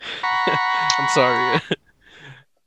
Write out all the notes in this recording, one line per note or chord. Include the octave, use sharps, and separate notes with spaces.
F#5 A#5 B5 C#6